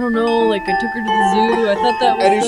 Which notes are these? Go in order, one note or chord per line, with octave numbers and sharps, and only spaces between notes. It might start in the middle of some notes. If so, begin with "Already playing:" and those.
Already playing: A6
D4
A5
E4
G4 A6
A4 C6
G4
A4
A#4 C6
A4
A5
G4
G4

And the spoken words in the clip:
don't know. Like, I took her to the zoo. I thought that was." And he's